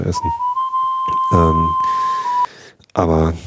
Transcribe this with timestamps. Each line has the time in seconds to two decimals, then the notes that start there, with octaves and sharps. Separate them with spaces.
0.14 B5
0.22 A#5
0.39 B5
0.55 C6
0.72 C6
2.24 B5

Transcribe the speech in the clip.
essen. Ähm, aber